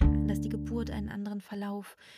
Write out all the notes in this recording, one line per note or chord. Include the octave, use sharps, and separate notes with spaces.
D2 D3